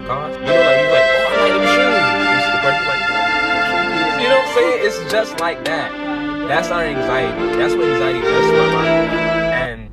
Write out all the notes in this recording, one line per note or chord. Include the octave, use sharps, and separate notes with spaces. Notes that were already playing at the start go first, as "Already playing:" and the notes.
Already playing: G3 C4
C5 E5
C5 E5
G3 D4 A#4 D5
D5 F5
F5 A5
F5 A5
F5 A5
D3 A3 C4
F5 A5
A5 C6
A#4 D5
G3 C4 A4 C5
D4
E4
D4
F3 A#3 D4 E4
E4 G4
F4 A4
F4 A4
E3 A3 D4 G4 A#4
G4 A#4
E4
E4